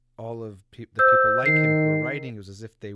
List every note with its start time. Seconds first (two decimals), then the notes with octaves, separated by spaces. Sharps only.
0.99 C5 E6 G6
1.46 D#3 C7